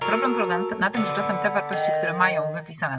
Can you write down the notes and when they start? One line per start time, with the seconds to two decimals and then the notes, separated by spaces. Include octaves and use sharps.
0.01 F#3 A4 A#4
0.94 D3 B3
1.73 D#3